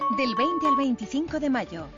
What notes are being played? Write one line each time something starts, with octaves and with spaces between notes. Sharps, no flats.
C#6
C#6
C#6